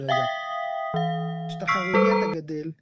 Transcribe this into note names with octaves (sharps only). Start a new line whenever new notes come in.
E5 F5 G5 D#6 B6
E3 F5
C#6 E6 F6 B6 C7 D7
G3 A4 B4 C5
A#5